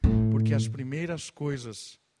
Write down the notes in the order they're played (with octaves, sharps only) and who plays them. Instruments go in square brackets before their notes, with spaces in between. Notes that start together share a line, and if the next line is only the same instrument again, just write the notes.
[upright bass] A2